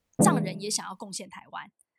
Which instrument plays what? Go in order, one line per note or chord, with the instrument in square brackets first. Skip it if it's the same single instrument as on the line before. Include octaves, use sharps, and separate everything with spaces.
[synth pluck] C#3 E3 G#3 B3 D4